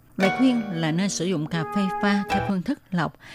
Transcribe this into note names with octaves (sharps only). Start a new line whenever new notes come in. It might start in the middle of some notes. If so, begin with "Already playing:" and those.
D#2 D5 F#5 C#6
G#4
D#2 A#2 E3 G5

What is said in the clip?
Lời khuyên là nên sử dụng cà phê pha theo phương thức lọc